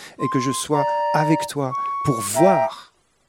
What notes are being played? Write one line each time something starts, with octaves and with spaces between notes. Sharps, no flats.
C6
D5 A#5
C#6
E5 G5 A#5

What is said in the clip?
et que je sois avec toi pour voir